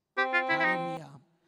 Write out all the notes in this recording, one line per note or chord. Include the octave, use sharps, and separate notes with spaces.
C4 G4
F4
E4
E4
D#4